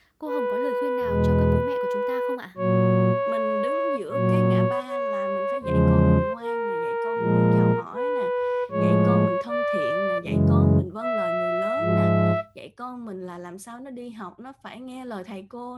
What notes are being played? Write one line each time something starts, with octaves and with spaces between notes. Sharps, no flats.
B4
E2 B2 G#3
A#2 F#3 C#5
A#2 F#3 C#5
C#5
E2 C#3 F3 G#3 C5
A#4
A#2 F3 G#3
B4
A2 F3 G#3 C#5
D5
F#2 C#3 E3 G#3
E5
G#2 F3 G#3